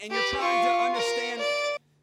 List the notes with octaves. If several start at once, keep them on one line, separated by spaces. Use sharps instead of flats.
G4 B4
F4 C#6
A#4
D5